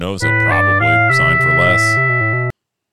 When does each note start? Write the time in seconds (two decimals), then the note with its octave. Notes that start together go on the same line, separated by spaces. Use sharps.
0.22 A2 B4
0.51 G2 D5
0.80 A2 F5
1.09 C3 E5
1.39 C3
1.68 A2
1.97 C3
2.09 B2
2.21 A2
2.33 B2